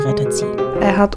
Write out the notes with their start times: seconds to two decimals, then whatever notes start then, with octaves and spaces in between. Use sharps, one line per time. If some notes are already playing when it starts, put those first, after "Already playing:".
Already playing: G#4
0.09 G#3
0.25 B2
0.42 G#3
0.58 C3 G4
0.75 F3 G#3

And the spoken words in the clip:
rettet sie. Er hat